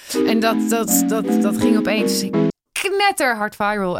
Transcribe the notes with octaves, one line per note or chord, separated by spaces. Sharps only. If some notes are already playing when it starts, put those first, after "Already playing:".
C4 D#4 G4 A#4
A3 C4 D#4
F#3 A#3 C#4
A3 C4 D#4 G4 B4
B3 D#4 G#4 C5
G3 C4 F4 A#4
E3 G#3 C4 E4 G#4